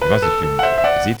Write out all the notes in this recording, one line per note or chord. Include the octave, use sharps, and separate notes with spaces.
B4
A4
A4
F#5
C5 E5
E5
D5 F#5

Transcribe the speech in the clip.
ich weiß nicht, seht